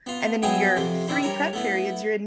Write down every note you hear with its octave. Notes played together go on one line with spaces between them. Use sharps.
B3 F4
B2 F#3 E4 G5 G#5 D#6
F2 C3 C5
D#3 D4 E4 C5
G3 A#4 C#5
A3 B3 E4